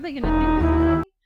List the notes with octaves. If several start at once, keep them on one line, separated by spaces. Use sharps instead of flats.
E1 D#4
D#2 E4